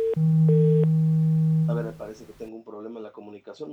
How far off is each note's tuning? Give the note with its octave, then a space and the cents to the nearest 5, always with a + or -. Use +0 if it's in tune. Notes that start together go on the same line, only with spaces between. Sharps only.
D#3 +35